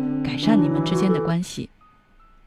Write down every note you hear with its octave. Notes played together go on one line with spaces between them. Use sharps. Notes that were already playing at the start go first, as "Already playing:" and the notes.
Already playing: D3 C4
E3 D4
F#3
E4
E3
E3 F#4
A4